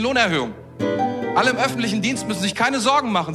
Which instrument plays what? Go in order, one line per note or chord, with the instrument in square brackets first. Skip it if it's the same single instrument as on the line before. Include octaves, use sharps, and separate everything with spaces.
[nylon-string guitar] G#3 D4 E4 B4
B3 G5
G4 A#4
C3
G3 D#4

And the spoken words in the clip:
Lohnerhöhung. Alle im öffentlichen Dienst müssen sich keine Sorgen machen.